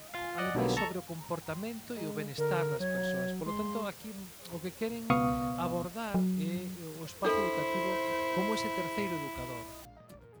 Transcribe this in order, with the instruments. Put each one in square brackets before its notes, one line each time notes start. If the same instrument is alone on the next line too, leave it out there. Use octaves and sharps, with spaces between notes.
[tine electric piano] F4 F5
D5 D#5 F#5
B1 D3 F#3 G3 A#3 B3
A4 A5 A#5 C#6
[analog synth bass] G#3
[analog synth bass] D3 [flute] A#4
[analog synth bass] F#3 [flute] C#5
[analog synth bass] G#3 [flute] C6
[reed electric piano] C#2 B2 B3 F5 C#6 D#6
[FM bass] F#3
[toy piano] D4 A4 [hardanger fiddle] E4 [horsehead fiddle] C5